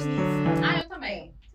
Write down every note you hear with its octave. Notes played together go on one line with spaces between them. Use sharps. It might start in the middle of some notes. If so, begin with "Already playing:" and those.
Already playing: D3
F#3
E3